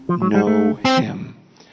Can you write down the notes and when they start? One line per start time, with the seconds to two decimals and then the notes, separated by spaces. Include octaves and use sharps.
0.09 F3
0.22 F#3
0.35 G3
0.47 A3
0.85 C4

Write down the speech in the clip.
know Him?